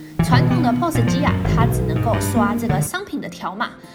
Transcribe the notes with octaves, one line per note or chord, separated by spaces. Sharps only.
E3
B2
B3
A#2
F3
F#2
G#1
B1
G#2
G2
A#3
D3